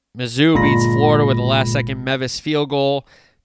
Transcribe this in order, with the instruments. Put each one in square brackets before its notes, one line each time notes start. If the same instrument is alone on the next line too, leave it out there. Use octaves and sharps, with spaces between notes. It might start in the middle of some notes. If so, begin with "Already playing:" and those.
[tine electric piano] G1 A#2 G#3 B5 A#6